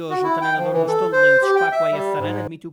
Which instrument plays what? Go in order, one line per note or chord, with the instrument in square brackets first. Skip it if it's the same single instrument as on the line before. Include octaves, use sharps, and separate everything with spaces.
[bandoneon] F#4
E4
G5
F3
E3
A4
C5
G4
G5
E5
G3
G#2